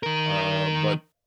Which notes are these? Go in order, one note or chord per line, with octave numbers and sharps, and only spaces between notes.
D#3 A#4